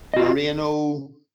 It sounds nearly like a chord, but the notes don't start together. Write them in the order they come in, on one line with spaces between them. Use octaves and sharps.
D#5 F#4 F4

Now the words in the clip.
Moreno